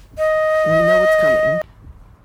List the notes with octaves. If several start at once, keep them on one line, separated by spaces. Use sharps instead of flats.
D#5